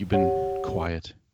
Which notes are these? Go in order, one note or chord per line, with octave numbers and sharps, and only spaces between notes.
G4 C#5 F#5